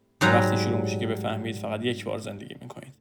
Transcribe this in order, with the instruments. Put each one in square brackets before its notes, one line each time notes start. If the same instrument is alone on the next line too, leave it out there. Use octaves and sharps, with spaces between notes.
[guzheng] G#2 F#3 G3 A#5